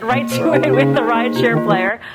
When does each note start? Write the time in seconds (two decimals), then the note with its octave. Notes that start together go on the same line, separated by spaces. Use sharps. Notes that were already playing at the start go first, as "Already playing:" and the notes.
0.10 B2 A#3
0.32 B2 C5
0.52 C3 D#4
0.63 C3
0.73 C#3 G#4
0.94 D#4
1.15 A#3
1.36 C3 F4
1.52 D#3
1.57 A#3
1.67 E3